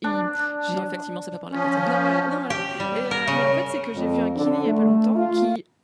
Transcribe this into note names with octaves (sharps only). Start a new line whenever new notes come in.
D4
F3 C#4
G4
G3
A#4
C#3
F2
D3
A3
F4